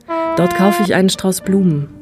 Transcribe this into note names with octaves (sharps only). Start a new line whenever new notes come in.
E4
F4